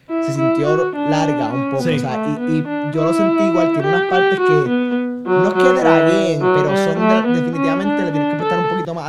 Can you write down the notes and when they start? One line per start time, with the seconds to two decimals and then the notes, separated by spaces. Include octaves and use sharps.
0.10 E4
0.38 E4
0.67 F#4
0.96 D4
1.53 C#4
1.82 B3
2.11 A3
2.39 B3
2.68 D4
2.97 E4
3.82 G4
4.11 G4
4.40 F#4
4.69 B3
5.26 F#3
5.55 F#3
5.83 E3
6.41 F#3
6.70 G3
6.98 A3
7.27 B3
7.56 C#4
7.85 D4
8.13 D4
8.42 A4